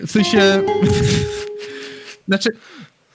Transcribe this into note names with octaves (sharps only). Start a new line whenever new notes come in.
F4
G4
G4
G#4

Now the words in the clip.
W sensie... znaczy,